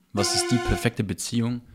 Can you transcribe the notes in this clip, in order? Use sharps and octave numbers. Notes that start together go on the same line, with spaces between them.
F4 F#5